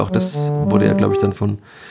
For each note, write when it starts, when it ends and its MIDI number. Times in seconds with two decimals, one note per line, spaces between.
0.10 0.25 54
0.33 0.61 50
0.65 1.01 55
1.07 1.28 67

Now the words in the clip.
Auch das wurde ja, glaube ich, dann von